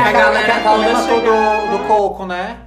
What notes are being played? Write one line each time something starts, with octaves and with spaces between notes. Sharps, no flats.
C#5
C#4 E4 G4 F5
G5
G#5
A#3 E4 G#4